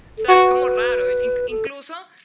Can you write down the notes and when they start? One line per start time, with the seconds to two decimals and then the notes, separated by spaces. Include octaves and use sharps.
0.18 A4
0.29 F#4 B4
1.50 A4